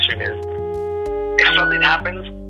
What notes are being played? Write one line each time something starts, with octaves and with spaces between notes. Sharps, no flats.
G#4
E3 F#6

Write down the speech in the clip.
stream is if something happens,